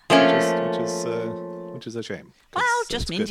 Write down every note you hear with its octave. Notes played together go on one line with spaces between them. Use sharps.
F3 A3 A#3 C#4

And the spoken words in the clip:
which is which is uh, which is a shame. Well, it just means good.